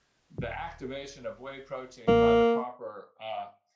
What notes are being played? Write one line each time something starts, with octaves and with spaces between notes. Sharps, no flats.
D#1
A1 A#3